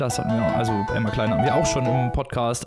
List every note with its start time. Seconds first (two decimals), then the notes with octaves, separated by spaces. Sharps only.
0.10 B4 F#5
0.25 A3 E5
0.39 E5
0.49 E4 F#5
0.68 A3 A5
0.88 B4
1.07 A3
1.27 A3 E5
1.39 F#5
1.46 A4 E5
1.65 E4
1.85 E3 E5
1.94 F#5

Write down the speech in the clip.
Das hatten wir, also Emma Klein haben wir auch schon im Podcast.